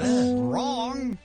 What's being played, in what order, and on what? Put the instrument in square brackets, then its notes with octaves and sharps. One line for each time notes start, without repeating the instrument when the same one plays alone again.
[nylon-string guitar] B3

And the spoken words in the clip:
is that? Wrong.